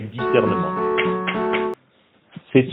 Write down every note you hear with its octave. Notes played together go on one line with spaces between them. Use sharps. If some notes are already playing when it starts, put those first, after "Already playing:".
A3 F#4 A4
F#3
A3 F#4 A4
F#3
A3 F#4 A4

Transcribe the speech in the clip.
du discernement. C'est